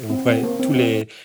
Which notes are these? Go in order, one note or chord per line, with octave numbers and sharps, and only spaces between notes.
C4
C4
A#3
C4
C4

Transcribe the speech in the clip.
On pourrait tous les,